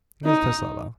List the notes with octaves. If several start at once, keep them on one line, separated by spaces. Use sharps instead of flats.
D#4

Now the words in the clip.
应该是 Tesla 吧？